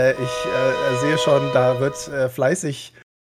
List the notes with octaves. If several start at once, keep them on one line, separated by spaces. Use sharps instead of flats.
B4 D#5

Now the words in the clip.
Ich sehe schon, da wird fleißig